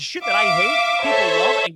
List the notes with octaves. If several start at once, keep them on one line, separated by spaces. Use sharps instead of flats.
E5 F5 D6
A4 C5 C#5 E5